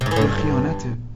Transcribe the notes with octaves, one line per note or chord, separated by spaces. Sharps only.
C3
G#2
E3
A2
G2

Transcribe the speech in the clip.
یا خیانته؟